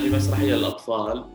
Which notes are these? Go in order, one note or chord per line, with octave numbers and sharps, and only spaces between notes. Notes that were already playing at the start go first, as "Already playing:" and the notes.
Already playing: D4
G2
D4